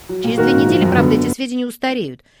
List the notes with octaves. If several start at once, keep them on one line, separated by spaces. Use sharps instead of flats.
F#3
A#2
D#3 F#4 A#4
G#2
F3
F#2
D3 B3